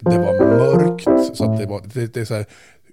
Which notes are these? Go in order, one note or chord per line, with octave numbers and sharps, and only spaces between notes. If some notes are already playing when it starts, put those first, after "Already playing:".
F3 C5
C5
C4 E4 G4 D5
A#4
F3
C4 E4 G4 D5
A2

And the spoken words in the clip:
Det var mörkt. Så att det var, det, det är så här,